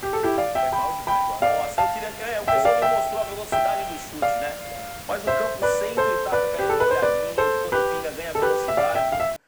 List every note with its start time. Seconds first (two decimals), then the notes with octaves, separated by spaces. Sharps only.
0.03 G4
0.13 A4
0.23 E4 G4
0.38 D5 F5
0.55 E5 G5
0.72 G5 B5
1.07 G5 B5
1.42 D5 F5
1.78 F5 A5
2.48 E5 G5
2.65 D5 F5
2.82 E5 G5
3.52 E5 G5
4.22 D5 F5
5.27 C5 E5
5.62 B4 D5
5.97 A4 C5
6.32 B4 D5
6.59 G4
6.69 A4
6.80 B4
6.91 C5
7.02 B4 D5
7.38 A4 C5
7.72 G4 B4
8.35 A4
8.42 G4 B4
8.68 E5
8.77 D5 F5
8.94 E5 G5
9.12 F5
9.20 E5